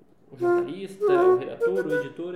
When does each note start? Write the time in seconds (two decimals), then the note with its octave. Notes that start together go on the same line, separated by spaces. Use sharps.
0.40 F4
1.01 G#4
1.08 F#4
1.15 F4
1.22 F#4
1.61 A#4
1.76 B4
1.90 B4